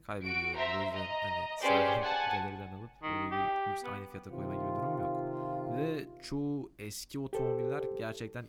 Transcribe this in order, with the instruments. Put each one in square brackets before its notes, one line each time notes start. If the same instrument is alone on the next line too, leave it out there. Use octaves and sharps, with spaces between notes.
[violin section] F#4 D7
C5 E5 A#5
D#5 A#5
C#4 G4 G#4 B4 C5 D5
F#5 G#5 A5
[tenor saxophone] D#3
G4
B3
[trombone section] C3 D#3 F4
[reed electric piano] G4 A4 C5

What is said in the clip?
kaybediyor orada. O yüzden hani sahibi galeriden alıp öyle bir yüks aynı fiyata koyma gibi durum yok. Ve çoğu eski otomobiller gerçekten